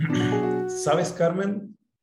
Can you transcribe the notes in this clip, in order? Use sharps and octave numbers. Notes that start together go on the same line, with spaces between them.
B2 F#3 D4
F#4
G#4
F#4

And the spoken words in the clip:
¿Sabes, Carmen?